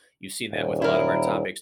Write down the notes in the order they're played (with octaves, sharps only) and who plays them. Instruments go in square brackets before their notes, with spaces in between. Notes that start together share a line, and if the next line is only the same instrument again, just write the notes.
[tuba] D#1
[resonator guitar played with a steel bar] E4 A#4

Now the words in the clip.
You've seen that with a lot of our topics.